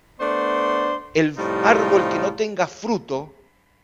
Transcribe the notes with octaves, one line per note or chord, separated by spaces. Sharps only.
A3 B3 D4 C5 D5 C6
A2 C3 F3 G3 D#4 F4